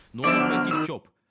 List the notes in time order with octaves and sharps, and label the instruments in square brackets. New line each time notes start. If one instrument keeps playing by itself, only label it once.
[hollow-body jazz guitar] D3 F3 B3 [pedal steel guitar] D5 E5
[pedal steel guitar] F#3 F6
[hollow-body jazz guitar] D#3 [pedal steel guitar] B5 D#6 E6